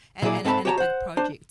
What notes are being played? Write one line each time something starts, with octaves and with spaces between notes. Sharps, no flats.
A#2 F#3 E4 G#4 D5
G#2 C4 A4 C5 A5 B5
F#4 G4 C#5 G5 A5 A#5
C5 F#5
D4 C5